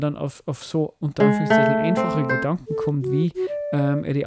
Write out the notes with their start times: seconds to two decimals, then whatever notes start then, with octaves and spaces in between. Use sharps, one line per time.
1.20 G#3
1.50 A3
1.97 C4
2.29 C5
2.68 A4
3.02 F#4
3.36 F#4
3.48 D5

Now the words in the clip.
dann auf, auf so unter Anführungszeichen einfache Gedanken kommt, wie ähm, die